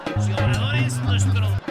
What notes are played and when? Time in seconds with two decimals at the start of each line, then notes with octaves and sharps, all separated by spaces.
0.16 G#2
0.40 G#2
0.47 B2
0.54 G#2
0.74 B2
1.08 G2